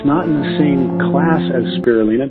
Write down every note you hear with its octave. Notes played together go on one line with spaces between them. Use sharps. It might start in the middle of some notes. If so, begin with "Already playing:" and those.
Already playing: A3
D4
F3
C#4
F3
C4
F#3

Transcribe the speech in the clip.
not in the same class as spirulina